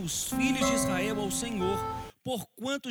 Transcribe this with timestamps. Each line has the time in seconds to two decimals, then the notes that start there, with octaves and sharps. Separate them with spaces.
0.32 C#2 E3 A#3 C4
0.61 B1 F#3 G#3 C#5 E5 C6
0.80 C3 D#3 F3
1.60 E1 A2 A4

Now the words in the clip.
os filhos de Israel ao Senhor, porquanto